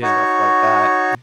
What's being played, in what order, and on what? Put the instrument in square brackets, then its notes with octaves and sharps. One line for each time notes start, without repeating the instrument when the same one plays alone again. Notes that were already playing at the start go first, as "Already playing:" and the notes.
[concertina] D#4 F#4 C#5